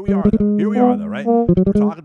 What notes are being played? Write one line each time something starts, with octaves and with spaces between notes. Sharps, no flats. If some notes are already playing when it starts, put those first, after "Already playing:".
G3
G#3
A3
G#3
B3
A#3
F3
F#3
G3
G#3